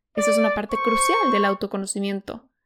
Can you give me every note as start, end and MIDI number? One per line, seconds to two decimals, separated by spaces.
0.16 0.54 74
0.71 1.54 72
0.71 1.54 85